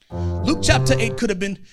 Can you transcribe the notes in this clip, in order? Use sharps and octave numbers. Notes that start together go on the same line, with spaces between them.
F2
G2
C3